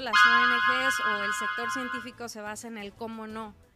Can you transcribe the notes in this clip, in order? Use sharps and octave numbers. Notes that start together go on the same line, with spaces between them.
C6 D#6 F6 F#6 G#6